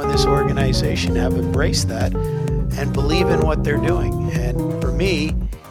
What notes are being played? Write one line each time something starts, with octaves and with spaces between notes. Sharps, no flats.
D2 G#4
C#3 G4
G#4
D2
B1
B1
F#3
F2
F2
A#4
F2
G#1
G#1
G2
F#2
F#2
F#3
D#3 A4
C3
C3
B1
B1
B1
D#2 G#4
G4
F#3
A#4
D#2 G#4
C2
C2
A#2 E4
G1 F4
F#2
D#3
E3
C3
E3 D#4
A2 E4
B1
B1
F#3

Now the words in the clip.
in this organization have embraced that and believe in what they're doing. And for me,